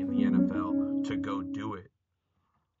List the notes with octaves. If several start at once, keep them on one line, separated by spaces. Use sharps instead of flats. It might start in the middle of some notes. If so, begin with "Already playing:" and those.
Already playing: C#4
B3
G#3
F#3
C#4
D#4
C#4